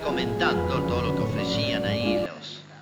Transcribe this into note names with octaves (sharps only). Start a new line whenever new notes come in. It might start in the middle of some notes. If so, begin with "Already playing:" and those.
Already playing: G#4
F#3 B3 F4
A2
F#3 B3 F4
F2 B4
D3 F#3 C#4
F2
D3 F#3 C#4
A2 C#5
F#3 C#4 D5
A2
F#3 C#4
G#2
G#3 D4 F4